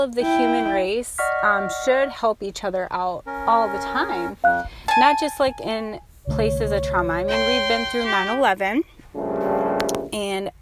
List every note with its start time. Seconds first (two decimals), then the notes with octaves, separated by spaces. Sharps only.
0.22 E4 G5
1.18 D5 D#5 F#5 C#6 F6 B6
3.27 C#4 A#4
4.44 F2 F5 F#6
4.88 G#5 A5
6.27 C2 D3 A3 C#5
7.28 G5 C6
8.05 G4
9.16 G2 A#2 C#3 F3 G3 A3